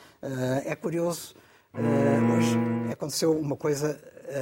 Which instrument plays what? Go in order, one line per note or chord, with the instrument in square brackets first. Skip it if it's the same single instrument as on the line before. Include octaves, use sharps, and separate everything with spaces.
[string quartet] A#2 E3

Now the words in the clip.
Uh, é curioso, uh, hoje aconteceu uma coisa